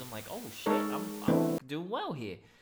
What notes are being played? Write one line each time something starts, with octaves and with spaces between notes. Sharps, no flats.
G#3 D#4 A4 A#4 C#5
E3 A3 B3 C4 D4 E4